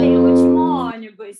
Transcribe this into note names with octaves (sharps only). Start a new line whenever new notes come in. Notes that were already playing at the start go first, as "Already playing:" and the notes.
Already playing: F2